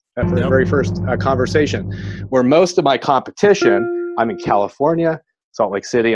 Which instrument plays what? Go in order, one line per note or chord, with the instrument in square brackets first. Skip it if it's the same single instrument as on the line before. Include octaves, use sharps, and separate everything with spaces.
[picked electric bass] G#1 G2 F3
[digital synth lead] F4